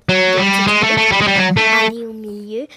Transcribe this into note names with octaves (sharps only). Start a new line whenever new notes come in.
F#3
G3
G#3
A3
A3
G3
G#3
G3
F#3
A3